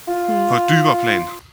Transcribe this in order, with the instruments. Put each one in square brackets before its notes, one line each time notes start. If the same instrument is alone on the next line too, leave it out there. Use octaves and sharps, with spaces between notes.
[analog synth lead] F4